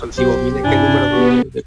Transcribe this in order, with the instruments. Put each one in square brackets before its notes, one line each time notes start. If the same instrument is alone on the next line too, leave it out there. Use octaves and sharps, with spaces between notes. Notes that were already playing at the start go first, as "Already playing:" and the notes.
[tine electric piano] B1 B3 [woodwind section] G4 [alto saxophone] C5
[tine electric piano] G2 C3 [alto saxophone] D4 [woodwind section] E4 G#5
[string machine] B3 [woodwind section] F#4 [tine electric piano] G4